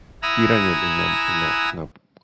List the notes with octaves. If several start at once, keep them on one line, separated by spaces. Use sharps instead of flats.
E4 F#5 G#5 A#5 D#6 E6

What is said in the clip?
Kira el, en, la,